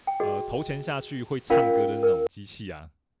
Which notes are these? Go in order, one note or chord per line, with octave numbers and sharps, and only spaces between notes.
G5
F#4 G#4 D5 D#5
C#4 F4 A#4 D5 F5 G5
A#4